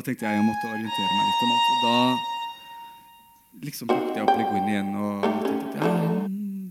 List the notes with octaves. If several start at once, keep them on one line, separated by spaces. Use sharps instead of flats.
G#5
A#5
C4 D#4 F#4
G5
A3 D#4 G4
C#4
D3 A3 D#4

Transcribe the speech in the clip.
tenkte jeg jeg måtte orientere meg litt om alt. Og da liksom plukket jeg opp Le Guin igjen og tenkte at ja, hun,